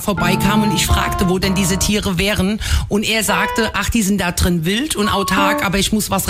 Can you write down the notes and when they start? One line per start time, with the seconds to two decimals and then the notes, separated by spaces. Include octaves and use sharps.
0.17 C#3 E3 A3 A4 F6
0.89 C2 F4
1.43 D2 D#4
3.29 B4
5.03 C#6
5.37 D4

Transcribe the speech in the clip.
vorbeikam und ich fragte, wo denn diese Tiere wären. Und er sagte, ach, die sind da drin wild und autark, aber ich muss was